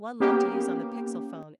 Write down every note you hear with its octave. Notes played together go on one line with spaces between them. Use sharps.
A#3 B3 C#4 G4